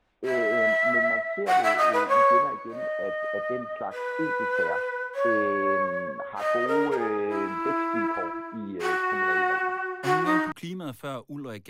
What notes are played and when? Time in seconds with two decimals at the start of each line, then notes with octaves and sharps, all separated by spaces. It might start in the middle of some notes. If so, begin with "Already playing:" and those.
0.25 E5
1.47 F#5
1.63 E5
1.77 D#5
1.92 B4
2.08 C#5
2.70 D#5
3.92 B4
5.14 C#5
6.37 D#5
6.67 A#4
6.91 A#4
6.97 G#4
7.28 E4
8.81 F#4
10.04 F#4
10.25 D#4